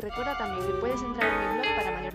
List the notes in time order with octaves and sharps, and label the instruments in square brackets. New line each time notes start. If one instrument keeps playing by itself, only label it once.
[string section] F5 F#5 [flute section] D6
[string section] B1 F#3 G4
G#3 B3
[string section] D#3 [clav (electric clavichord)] B3 C#4 D#4 [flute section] A4 G#5
[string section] D3 [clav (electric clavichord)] G#4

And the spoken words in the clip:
recuerda también que puedes entrar en mi blog para mayor